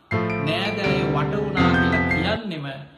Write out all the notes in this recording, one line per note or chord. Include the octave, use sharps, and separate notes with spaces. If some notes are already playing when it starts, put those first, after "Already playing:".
A2 F3 A3 C7
D7
E7
D7
D2 C3 G3 D7
F2 C3 F3 B3 C7
G6
B6
C7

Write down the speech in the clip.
නෑදෑය වටවුනා කියලා කියන්නෙම